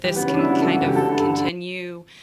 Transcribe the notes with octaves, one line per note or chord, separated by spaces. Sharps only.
E3 G4
B3
C#3
C#4
C#3 D4 E4
C#3 F#4
A4
E3
F#4
C#2 G4
D3 A4
G2
A4
D3